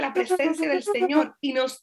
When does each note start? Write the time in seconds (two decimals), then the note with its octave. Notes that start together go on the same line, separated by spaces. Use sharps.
0.15 F#4
0.29 F#4
0.43 E4
0.58 E4
0.72 F#4
0.86 G#4
1.00 F#4
1.14 D#4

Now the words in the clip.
la presencia del Señor y nos